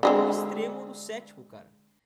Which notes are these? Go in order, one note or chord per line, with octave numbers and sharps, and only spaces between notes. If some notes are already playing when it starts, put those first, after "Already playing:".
D3 G#3 C4